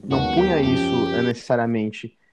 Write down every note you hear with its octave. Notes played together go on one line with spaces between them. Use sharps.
E1 D#2 D#3 F#3 B3 F#4
G4
F#2 C#3 F3 G4